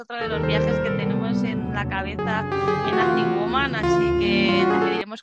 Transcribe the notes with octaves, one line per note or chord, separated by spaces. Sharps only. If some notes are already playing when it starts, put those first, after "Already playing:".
F1 D#2 D#3 G3 A4
A#4
C5
C5
A#4
C2 A#2 G3 B3 A4
F1 D#2 D3 F#3
F#1 F#2 D3 F#3 G#4
G4
G#4
F2 C3 E3 A3 G4
F#4
F4
D2 C#3 E3
F4
G#2 E3 G3 A#3 C#4
F4
F#4
G#4
A4